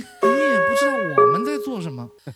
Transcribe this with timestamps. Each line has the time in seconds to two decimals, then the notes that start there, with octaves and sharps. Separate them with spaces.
0.22 G4 C#5
1.18 G#4